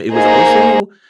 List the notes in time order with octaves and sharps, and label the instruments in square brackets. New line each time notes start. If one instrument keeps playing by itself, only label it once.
[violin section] A#3 D#4 G#4 C5